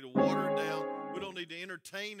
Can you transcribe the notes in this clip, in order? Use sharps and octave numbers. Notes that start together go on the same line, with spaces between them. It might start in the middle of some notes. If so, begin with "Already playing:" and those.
D#3 G#3 C4 C#4 G#4 C#5